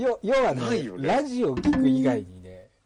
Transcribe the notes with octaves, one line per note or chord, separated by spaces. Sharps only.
F4
D4
C4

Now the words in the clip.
よ、要はねないよねラジオ聞く以外にね、